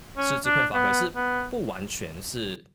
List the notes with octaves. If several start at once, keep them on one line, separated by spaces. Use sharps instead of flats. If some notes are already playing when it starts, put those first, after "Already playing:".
C#4
D4
B3
B3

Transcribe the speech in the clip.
师资匮乏，可是不完全是。